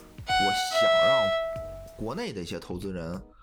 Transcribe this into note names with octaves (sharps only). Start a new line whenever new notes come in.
F#5
E5